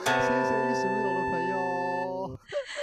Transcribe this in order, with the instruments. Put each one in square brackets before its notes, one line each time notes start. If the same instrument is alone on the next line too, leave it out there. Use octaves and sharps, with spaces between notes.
[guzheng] C3 B3 C#5 [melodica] A5